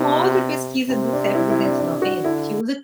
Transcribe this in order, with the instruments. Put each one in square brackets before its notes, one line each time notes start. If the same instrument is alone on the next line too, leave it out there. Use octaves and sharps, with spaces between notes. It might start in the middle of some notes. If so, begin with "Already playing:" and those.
Already playing: [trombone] C3 [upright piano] B3 C4 D4
[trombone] C3 [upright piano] C4
[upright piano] D4
E4
E4
D4
D4
F#4
[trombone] D3 [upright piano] E4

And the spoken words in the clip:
uma outra pesquisa do CEP 290 que usa